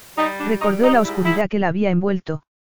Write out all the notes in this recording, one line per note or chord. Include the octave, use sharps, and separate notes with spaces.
G3 D#4
D4
G3 D#4
D#4
G#2 E4
E4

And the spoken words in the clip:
Recordó la oscuridad que la había envuelto,